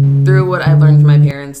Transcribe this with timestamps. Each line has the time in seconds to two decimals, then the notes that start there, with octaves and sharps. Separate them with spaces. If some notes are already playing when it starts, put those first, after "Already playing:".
Already playing: C#3
0.66 D3